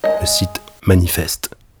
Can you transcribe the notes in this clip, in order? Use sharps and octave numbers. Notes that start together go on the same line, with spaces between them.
G#3 D#5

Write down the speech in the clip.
le site Manifeste,